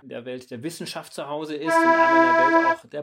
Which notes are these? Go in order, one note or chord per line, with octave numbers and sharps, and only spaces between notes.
E4